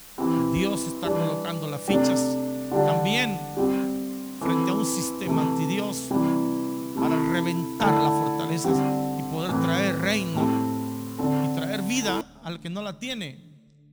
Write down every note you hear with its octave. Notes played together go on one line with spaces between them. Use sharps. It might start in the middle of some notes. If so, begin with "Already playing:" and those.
E3 C4 E4 G4
E3 G3 D4
C3 A3 D4 G4
D3 G3 D4 G4
G3 C4 G4
E3 C4 E4 A4
C3 E3 A3
C3 E3 G3 E4 G4
C3 A3 E4 A4
D3 A3 E4 A4
D3 G3 C4 G4
A2 E3 C4
A2 A3 C4 G4
D3 C4 A4
E4 A4